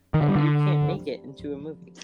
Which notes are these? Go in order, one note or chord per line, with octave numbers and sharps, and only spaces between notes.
D#3
D3
G3
D3